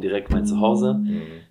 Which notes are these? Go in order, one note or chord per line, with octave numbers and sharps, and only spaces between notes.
G#3 D#4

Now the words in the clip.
direkt mein Zuhause. Mhm.